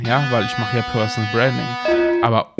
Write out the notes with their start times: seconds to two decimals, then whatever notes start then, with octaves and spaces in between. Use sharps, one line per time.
0.05 B3
1.85 F4 D#5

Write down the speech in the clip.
ja, weil ich mache ja Personal Branding. Aber